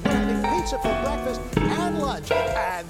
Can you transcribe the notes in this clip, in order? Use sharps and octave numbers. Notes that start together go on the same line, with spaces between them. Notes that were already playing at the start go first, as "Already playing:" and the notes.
G#3 B3 C#4
A4 G5 A#5
D#2 A#3 B3 F#4 E5
D#3 G3 D#4 G#4 A4
A#4 C5 E5 F5 G#5 B5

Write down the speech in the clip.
We're having pizza for breakfast and lunch, and